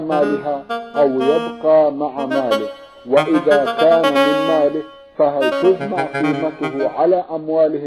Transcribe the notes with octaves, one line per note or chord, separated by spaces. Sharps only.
F3
G#3
A#3
A#3
A#3
A#3
D#4
C#4
C#4
D#3
F3
G#3
A#3
A#3
A#3
C#4
C#4
D#4
C#4
A#3
C#3
C#3
C#3
D#3
C#3
D#3
D#4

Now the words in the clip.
مالها أو يبقى مع ماله؟ وإذا كان من ماله فهل تجمع قيمته على أمواله